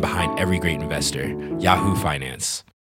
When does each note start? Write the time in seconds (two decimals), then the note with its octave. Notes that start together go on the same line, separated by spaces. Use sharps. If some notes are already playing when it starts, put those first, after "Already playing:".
Already playing: A2 F#3 A3
0.19 A3 A5 C#6
0.45 F#3
0.72 A3
0.98 D2
1.24 D2
1.51 E3
1.76 G3 A5 C#6